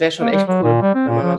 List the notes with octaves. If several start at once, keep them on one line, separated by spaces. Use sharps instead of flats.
A#3
G3
F#3
A#2
G3
C4
A#2
F3